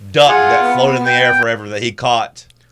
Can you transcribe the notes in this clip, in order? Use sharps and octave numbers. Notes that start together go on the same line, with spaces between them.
F4 G#4 F#5
B3
G5